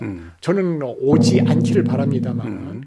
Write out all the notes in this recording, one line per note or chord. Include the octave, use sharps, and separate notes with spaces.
A2 D3 E3 G3 A#3 B3